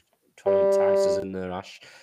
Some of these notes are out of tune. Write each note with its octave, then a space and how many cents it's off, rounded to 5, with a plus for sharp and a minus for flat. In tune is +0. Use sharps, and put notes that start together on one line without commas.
G3 +5